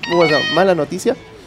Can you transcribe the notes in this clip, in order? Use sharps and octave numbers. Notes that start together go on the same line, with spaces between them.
A#5
B5
F#5
D#5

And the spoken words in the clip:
mala noticia